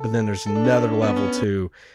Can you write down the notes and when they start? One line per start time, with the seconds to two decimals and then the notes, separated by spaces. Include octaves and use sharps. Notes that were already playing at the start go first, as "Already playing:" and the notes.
Already playing: A4
0.46 A4
0.55 D4
0.64 C#4
1.02 B3
1.16 C#4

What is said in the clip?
but then there's another level to